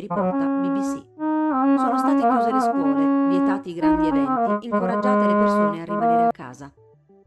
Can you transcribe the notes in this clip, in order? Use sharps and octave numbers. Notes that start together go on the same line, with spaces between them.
F3
G#3
F#3
C#4
D#4
C4
C#4
C4
A#3
C4
C4
C#4
A#3
C4
A#3
C4
A#3
C#4
C#4
C#4
D#4
D#4
C#4
C4
A#3
G#3
G#3
F#3
G#3
G#3
G#3
A#3